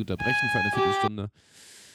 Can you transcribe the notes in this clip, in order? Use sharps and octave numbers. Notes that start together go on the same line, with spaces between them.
G#5
G4